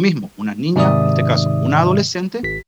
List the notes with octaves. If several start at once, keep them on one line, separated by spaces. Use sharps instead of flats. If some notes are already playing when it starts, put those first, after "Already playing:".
G#2 C3 D#3 D5 E5 D#6
G#1 B6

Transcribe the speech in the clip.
mismo, una niña, en este caso, una adolescente